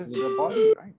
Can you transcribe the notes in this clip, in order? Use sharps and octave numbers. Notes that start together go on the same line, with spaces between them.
G4
A#4
A4